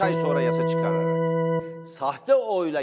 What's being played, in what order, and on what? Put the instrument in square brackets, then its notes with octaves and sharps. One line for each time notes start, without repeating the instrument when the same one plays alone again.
[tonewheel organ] E3 B4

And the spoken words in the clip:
ay sonra yasa çıkararak, sahte oyla